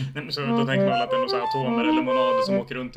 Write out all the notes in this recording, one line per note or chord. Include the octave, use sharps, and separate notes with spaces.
A#3
G3
F5
C5
G4
A5
A#3
D#4
C5
G3